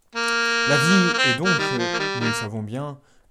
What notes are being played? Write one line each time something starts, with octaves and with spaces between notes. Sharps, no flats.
A#3
A#3
C4
A#3
D#3 G3
F3
A#3
D#3 G3
D#3 G3 A#3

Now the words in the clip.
La vie est donc, euh, nous le savons bien,